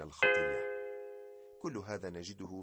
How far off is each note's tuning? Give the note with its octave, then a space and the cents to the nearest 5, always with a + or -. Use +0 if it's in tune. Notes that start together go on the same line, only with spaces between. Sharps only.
F4 +0 G#4 -10 C5 -35